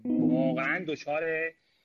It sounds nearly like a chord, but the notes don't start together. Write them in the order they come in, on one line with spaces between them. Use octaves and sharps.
B3 D#4 C4 E3